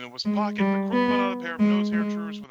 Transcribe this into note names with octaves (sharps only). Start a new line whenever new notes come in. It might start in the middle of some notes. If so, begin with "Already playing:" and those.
G#3
G3
B3
G#3
G#3